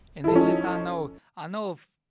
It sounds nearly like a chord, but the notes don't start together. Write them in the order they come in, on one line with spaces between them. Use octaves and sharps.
E4 A4 F3 C#4 D#4